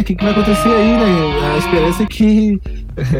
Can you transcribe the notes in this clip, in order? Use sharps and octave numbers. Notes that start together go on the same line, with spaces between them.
D2 D#4 D#5
G4 A4
F#3
F4